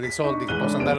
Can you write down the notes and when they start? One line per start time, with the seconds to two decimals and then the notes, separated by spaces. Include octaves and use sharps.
0.03 B6
0.22 D4 D#4 C#6
0.48 G#2 E3 F#6 D#7 G7
0.61 D3 C#4 D4 B5
0.79 F1 F#2 B3 D7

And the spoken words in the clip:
dei soldi che possano dare